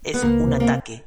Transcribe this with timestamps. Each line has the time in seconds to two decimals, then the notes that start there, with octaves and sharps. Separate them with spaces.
0.14 B3
0.22 C#2 A#3
0.46 C3
0.60 A#3